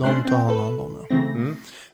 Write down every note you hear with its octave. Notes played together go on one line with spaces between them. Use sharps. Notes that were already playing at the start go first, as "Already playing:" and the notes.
A3 C#4 D4 C5 C6 F#6
C4 G5
A4 B4
C#3 E3 A3 C4 A#6